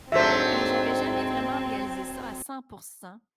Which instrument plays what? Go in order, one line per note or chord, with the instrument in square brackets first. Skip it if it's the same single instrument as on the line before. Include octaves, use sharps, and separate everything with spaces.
[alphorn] G#2 [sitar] F#3 A3 D4 [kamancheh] C4 [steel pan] C5 E5